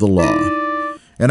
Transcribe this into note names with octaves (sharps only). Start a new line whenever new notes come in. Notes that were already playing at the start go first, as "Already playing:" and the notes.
D#4 E4 D5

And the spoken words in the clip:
the law. In